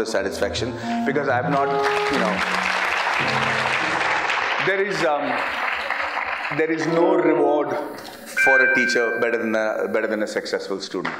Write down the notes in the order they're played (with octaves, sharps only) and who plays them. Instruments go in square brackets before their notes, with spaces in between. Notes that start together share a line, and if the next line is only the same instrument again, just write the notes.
[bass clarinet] E2
A#2
A#3
D3
A2
E3
G#4
F#3
[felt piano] G1 C3 A3 C4 C#6 D#7
B1 E3 C#6
C5 A5
G#5 C#6 G6 G#6
[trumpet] D#4 [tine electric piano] F4 B4 E5
[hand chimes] F#6 G6 C7 D7